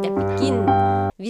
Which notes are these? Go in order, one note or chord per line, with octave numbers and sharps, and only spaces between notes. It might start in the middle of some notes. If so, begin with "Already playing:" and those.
Already playing: G3
G2
G2
G2 G5